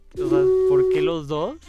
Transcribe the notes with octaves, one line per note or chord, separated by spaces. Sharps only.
F#4
E4
F#4
F#4